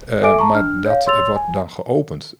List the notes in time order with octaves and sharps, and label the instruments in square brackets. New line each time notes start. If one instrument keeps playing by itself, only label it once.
[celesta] A4 E5 G#5 D6 D7
A5 A#5 C#6
D4 F6
C#5 F5
C#5 C6 E6 A6 F7
G#5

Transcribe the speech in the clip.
Maar dat wordt dan geopend.